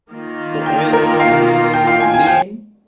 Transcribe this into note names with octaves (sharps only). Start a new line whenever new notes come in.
D#3 A#3 F4
G5
A#4
F5
G5
F5
G#5
G#5
G5